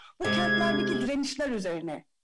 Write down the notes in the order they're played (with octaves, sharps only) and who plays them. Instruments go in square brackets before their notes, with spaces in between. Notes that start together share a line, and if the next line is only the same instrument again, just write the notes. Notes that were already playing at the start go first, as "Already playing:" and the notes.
[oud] C3 G#3 [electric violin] G#6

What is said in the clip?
bu kentlerdeki direnişler üzerine